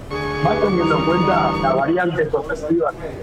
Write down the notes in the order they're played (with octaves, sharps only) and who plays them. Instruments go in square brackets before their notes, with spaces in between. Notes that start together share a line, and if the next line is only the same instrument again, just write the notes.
[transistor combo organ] D2 C#6 [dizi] G#4
[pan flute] G4 [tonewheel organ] B4
[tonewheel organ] E3 G3 [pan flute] A#5 [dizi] D#6